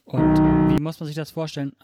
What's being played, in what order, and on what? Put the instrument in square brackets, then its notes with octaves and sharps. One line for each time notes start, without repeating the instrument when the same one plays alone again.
[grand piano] B1 [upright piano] D#3
[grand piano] B1